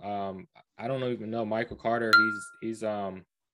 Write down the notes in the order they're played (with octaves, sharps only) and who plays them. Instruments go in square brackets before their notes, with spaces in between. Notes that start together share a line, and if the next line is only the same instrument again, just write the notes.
[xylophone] F6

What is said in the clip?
Um, I don't even know Michael Carter. He's he's um